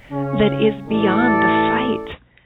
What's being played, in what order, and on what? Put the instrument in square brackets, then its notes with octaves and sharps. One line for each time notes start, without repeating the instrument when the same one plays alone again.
[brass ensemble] C#3 C#4
A1 E4 A4 D5